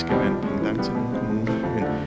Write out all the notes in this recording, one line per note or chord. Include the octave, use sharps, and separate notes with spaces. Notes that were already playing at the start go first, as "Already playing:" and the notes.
Already playing: E2
B2 G3 C4 D#4
F3
G#3 C#4
E3
G3 B3
B2
G#3 C4 D#4
A2
E3 A3 C4
F2
D3 F3 A3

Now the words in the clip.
skal være en pendant til nogle kommuner, men,